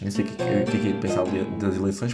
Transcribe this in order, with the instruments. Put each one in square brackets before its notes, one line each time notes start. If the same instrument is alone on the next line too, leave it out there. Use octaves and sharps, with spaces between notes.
[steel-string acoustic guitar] A3
B2 F3 C5 C#5 F5 A#5
A2 C#3 A#3 G4 A5
G#2 F3 A4 D#5
A2 G#3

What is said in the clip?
Nem sei o que, que, que é que é de pensar das eleições.